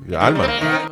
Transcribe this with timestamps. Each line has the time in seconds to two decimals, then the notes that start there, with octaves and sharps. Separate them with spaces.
0.21 D#3
0.35 G3
0.43 C4
0.48 A#3
0.61 D#3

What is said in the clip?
alma.